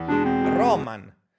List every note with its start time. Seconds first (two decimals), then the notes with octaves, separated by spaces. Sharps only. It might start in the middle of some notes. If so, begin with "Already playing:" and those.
Already playing: E2
0.08 B2 G#3 D4
0.25 E2 C4
0.41 B2 G#3